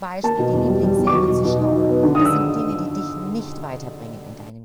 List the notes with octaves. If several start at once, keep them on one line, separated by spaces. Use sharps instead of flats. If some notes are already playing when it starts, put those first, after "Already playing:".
A#3 A5
B2
E2
G3
G3
E2
D6
F#3 C#6
B2
B2
D#4
F#3
B3
D3
D#6
D3
E6